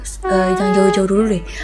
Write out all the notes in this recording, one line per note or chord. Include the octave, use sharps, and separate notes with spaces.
F#4
G#4